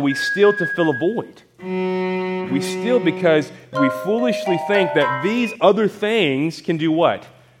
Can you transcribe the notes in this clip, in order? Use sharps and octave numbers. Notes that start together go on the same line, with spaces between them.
G#6
F#3
F#3
C5 D#5 C6 F6
D#5
E5 G5 A#5
D5 E5 A5 F#6
B5 C6 E6 G6 A#6 C7
A4 D#7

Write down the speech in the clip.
We steal to fill a void. We steal because we foolishly think that these other things can do what?